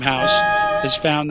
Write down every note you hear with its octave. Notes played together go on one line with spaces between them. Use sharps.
D#5 G#5